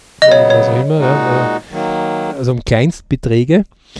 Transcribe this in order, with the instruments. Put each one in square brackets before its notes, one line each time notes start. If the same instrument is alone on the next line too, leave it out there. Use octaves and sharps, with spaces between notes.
[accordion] C#3 F#3 B3 [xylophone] D#5
[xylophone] C#5
C#5
[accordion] A#2 G#3 D#4 F#4
D#3 F#3 A#3